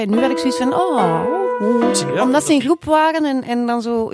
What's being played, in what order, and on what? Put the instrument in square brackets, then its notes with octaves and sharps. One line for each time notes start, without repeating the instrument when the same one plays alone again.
[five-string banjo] D#4 E4 [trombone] B4
[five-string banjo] A#3 A4 F#5
G3 D#4 F4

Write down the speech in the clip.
En nu had ik zoiets van, oh, Ja, Omdat ze in groep waren en, en dan zo...